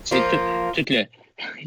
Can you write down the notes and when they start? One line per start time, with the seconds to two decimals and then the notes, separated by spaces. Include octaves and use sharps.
0.11 F3 A#3 F4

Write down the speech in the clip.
Tu sais, tout, le,